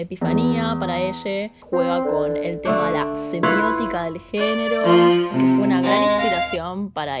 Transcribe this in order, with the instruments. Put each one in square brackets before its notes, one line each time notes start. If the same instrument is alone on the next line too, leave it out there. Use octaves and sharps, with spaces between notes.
[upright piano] E2
[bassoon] C4
D3
[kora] D3 A3 D4
E4 F4 B4 C#5
[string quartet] D5
F3
C3
G#3
F5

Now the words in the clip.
epifanía para ella. Juega con el tema de la semiótica del género, que fue una gran inspiración para